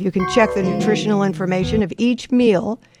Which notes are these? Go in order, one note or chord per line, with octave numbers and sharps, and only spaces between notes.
C#2 F#4 C6 C#6 G6 C7
A4 B4 D5 E5
C#3 E3 G#3 A3 F4 C5
E3 F#3 A#3 B3 F#4
D#3
B1 E2 A2 E3 B3